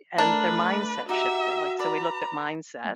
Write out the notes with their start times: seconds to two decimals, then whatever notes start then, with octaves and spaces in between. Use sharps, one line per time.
0.18 A3 D4 A#4 B4
1.09 D#4 F#4 G4 E5 F#5
1.79 B4 D5 A#5 B5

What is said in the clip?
and their mindset shifted like so we looked at mindset